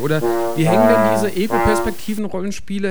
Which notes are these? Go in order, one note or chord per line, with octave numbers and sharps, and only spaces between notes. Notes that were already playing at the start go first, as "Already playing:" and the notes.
A#2
A2
A#2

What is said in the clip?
Oder wie hängen denn diese Ego-Perspektiven-Rollenspiele?